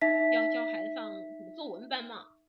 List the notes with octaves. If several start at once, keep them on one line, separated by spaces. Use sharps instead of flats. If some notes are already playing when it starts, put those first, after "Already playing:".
D#4 E5 B6